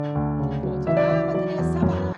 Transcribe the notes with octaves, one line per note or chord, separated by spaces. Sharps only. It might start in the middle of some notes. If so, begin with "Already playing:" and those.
Already playing: D3 D5
D2
C#3
F#3
E3 E5
D5
E3 E5
F#3 D5
E2
F#2